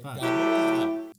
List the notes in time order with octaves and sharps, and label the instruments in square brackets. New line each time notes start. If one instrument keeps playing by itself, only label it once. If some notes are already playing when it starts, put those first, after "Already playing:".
[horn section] F#3 A3 G4 [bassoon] E4